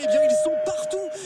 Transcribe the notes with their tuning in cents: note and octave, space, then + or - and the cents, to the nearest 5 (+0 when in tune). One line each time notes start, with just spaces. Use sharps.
D#5 -20